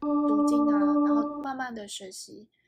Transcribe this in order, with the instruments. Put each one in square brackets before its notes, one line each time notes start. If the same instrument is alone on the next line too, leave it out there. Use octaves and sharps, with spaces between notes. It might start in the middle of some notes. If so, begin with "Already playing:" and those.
[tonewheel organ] D4